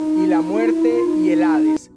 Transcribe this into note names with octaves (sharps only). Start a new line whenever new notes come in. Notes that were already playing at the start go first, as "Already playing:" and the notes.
Already playing: D#4
F4
E4
E4
F4
D#4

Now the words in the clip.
y la muerte y el Hades,